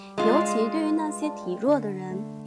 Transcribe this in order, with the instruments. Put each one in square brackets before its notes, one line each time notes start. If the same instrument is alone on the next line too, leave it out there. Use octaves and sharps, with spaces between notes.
[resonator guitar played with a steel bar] G#3 F4